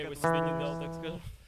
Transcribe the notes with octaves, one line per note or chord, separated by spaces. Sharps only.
E3